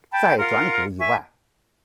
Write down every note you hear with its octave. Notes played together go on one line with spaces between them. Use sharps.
G5 A5 B5
F4 A#4 F#5 C6
E5 G#5 C#6